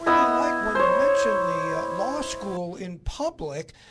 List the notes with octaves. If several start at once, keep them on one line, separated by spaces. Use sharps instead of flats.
B3 E4 D#5
C5 C#5